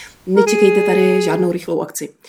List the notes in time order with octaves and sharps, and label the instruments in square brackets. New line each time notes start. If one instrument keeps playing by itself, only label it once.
[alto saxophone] A#4
G#4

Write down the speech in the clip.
Nečekejte tady žádnou rychlou akci.